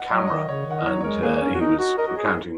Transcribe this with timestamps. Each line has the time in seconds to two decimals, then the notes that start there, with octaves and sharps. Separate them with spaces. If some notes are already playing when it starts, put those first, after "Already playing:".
Already playing: D#5 F#5
0.11 F#3 D#5
0.19 C#5
0.27 D#3 D#5
0.49 C#3 C#5
0.67 D#3 F#5
0.79 D#5
0.86 F#3 C#5
1.01 C#5
1.04 G#3 A#4
1.23 A#3 G#4
1.37 C#5
1.42 C#4 A#4
1.55 F#4
1.60 D#4 D#5
1.79 F#4
1.98 A#4 D#5
2.08 F#4
2.17 G#4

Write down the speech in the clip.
camera, and he was recounting